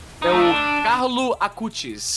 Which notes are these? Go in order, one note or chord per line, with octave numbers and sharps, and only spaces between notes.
D#4
A3
D4